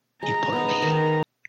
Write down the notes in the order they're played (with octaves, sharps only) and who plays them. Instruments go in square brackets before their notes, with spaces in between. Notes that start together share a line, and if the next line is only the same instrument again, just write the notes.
[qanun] G#3 [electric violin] A#5
[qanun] B3 D#4
D#3